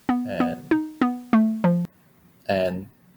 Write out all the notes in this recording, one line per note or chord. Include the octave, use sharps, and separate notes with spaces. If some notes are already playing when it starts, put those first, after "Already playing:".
B3
B3
D#4
B3
A3
F3